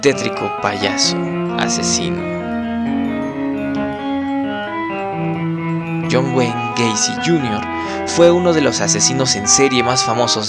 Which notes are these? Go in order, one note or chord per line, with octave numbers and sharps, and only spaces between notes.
G3
G#4
B3
C#4
F3
F3
A#3
F3
F3
D#4
A#3
A#3
C#3
D#4
C#3
G#3
G#3
C#4
C#4
G#3
E4
G3
E3
E3
E3
E3
E3
B3
G#4
B3
B3
B3
G#4
E4
G3
B3
B3
E4
E3
B3
B3
G4
G4
G4
D#4